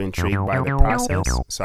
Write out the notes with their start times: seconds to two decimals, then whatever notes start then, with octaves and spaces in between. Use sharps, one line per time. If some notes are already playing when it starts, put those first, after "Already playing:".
0.18 F2
0.32 G2
0.53 C3
0.67 C#3
0.90 B3
1.11 F#2
1.26 B1